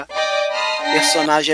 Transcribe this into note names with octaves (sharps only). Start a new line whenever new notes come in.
D5 D#5 G5 D6 D#6
D#5 A5 B5 C6 D#6 F6
D4 D#5 G5 A#5 A#6 C7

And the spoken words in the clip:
a personagem